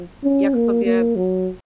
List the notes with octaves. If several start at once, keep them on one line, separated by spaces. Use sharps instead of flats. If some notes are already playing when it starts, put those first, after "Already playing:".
C#4
A#3
A#3
F#3